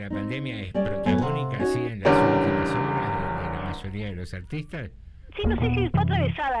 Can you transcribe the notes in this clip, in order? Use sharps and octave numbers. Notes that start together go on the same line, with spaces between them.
C4 D#4
G3 C#4 D5
F#2 A3 B3 B4 C#5 G#5
C3 F5 F#5
C#4 D#4 F#4 C#5
F#1 E2 D3 G3 C#4
E1 D#2 D#3 A#3
D#2 A#2 G#3 B3
F#2 C3 E3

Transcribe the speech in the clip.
la pandemia es protagónica así en las últimas obras de, de la mayoría de los artistas? Sí, no sé si fue atravesada